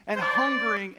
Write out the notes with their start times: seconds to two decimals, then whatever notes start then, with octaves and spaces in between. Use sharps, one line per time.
0.16 C5
0.21 D5